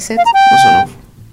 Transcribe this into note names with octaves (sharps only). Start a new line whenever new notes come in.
F5
A#5
G5